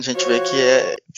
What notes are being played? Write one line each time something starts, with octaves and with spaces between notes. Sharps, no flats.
F3 F#4 C#5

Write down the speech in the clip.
gente vê que é,